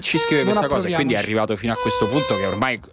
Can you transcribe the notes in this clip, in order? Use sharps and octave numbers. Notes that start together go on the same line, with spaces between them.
A#4
B4
C5